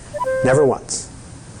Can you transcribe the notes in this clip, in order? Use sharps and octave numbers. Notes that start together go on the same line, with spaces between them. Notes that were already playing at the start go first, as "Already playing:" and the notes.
D5
B5
C5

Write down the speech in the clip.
Never once.